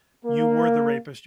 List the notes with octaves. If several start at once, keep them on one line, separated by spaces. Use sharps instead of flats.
A#3